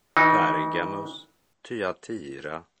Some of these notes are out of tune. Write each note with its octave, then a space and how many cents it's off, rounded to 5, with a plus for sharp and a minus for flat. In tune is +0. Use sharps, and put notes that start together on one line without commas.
E3 -35 D#4 +0